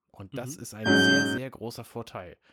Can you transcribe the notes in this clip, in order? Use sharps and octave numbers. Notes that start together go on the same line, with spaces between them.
G#2 F#3 C#4 G6